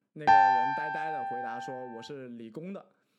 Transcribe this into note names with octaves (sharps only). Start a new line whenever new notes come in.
G5 A5